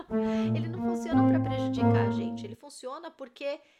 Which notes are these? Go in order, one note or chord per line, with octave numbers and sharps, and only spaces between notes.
A3
A#2
A#3
A2 C4
C4
A2 A#3